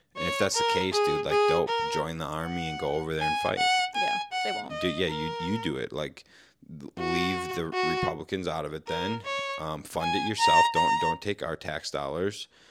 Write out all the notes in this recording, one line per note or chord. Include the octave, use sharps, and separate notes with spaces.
C#5
A#4
G#4
G#4
A#4
F#5
G#5
F#5
G#5
F#5
D#5
A#4
F#4
F#4
A#4
C#5
G#5
A#5
A#5